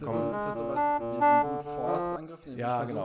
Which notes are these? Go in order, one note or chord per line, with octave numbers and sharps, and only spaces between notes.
A#2
G#3
A#2
D4
A#2
D4
D3
D3
F3